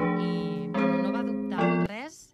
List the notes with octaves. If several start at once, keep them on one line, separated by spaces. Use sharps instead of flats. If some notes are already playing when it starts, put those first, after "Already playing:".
Already playing: F3 A3 D4 G#4 B4
G#3 C4 G#4 C5
F3 B3 F4 A4 D5